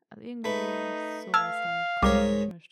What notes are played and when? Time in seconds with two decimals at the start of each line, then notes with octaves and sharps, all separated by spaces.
0.44 A3 D#4 B4
1.34 F5 A5 E6 F6 G#6
2.03 C2 G#2 G3 A#4 C#5 D6